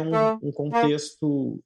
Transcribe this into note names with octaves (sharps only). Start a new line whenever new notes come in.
A3
A#3